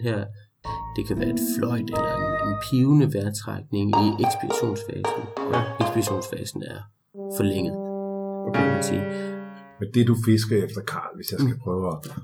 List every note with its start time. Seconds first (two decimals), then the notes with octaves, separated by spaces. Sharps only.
0.65 A1 A#5 C#6
1.16 G3 A#3 B3 E4
1.93 A1 A#4 D#5 A#5 D#6
3.93 A#5
4.24 G5
4.50 A#4
5.04 A#4
5.37 C#3
5.53 C#4
5.81 F4
6.07 C5
7.15 G3
8.54 C#3